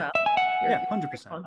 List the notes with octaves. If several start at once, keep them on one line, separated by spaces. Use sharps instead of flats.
E5
G#5
F#5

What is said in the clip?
well. Yeah, hundred percent.